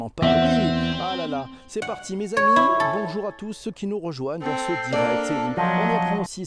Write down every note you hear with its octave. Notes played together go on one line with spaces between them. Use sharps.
E2 C4 E5 F#5
F#5
C#5
E4
A4
C4 A4
A#3 D4 A4 D5
F3 F#3 D#5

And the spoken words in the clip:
en parle. Oui, ah là là, c'est parti mes amis, bonjour à tous ceux qui nous rejoignent dans ce direct, c'est oui. On y apprend aussi,